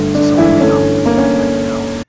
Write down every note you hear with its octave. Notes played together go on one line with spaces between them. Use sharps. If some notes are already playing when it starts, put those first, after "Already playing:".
Already playing: G1 G2 D3 A3
D3 D4
E3 E4
G1 G2 D3 A3 C#4
A#3
C#4